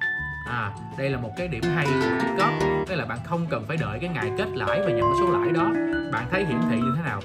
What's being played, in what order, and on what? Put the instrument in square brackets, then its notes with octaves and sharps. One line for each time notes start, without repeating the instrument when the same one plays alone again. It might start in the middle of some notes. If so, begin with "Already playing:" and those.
[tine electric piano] A6
[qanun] F4 C5 F#5
C3 B4
F4 G4 A4
A#3
D#3 A#4 B4 A5
G3 A#3
[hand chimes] F#4
D5
F4
C6
F4
E4
E4
D4
F#6
D#4
A#3
E6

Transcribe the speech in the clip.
À đây là một cái điểm hay của tích cóp. Tức là bạn không cần phải đợi cái ngày kết lãi và nhận cái số lãi đó. Bạn thấy hiển thị như thế nào?